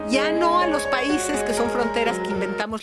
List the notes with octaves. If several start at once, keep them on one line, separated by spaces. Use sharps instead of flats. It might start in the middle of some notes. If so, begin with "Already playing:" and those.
Already playing: G#3 C#4 D#4
G#3
G#3
C#5
C#5
F#4
G#3
A#4
A#4
F#3
A#4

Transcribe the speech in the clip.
ya no a los países que son fronteras que inventamos